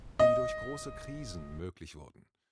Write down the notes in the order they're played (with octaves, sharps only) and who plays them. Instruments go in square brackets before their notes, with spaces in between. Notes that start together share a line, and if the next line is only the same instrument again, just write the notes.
[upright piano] D#5